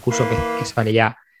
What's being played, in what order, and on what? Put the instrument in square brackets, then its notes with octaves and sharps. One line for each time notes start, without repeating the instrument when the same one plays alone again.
[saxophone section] E3 A#3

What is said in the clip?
curso que, sale ya